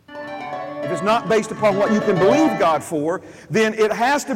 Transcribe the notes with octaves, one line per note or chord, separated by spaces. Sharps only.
D4
A5
A3 G5
D3 F#5
D3 C#5 E5
D4
A3 C#5 E5
D3
C#4
A3
E3
C#3
C#4 C#5 E5
A3 A4 C#5
E3 C#5 E5
C#3 D5 F#5
C#4 E5 G5
A3
E3